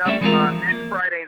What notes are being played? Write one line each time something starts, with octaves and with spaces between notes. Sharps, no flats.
G3 A3 C4 C#4 A4 E5
E3 G#3 A3 C4 F4 A#4
F3
A#3